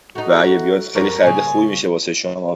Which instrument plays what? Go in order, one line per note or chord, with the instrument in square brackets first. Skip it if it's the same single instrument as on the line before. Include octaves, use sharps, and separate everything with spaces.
[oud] A3 D#4 [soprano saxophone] F#4
[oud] F2 G3 F#4 [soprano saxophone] A#4
[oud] C#3 A#3 [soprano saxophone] G#5